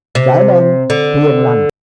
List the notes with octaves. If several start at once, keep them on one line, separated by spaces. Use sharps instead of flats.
C3
D3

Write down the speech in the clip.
trở nên hiền lành,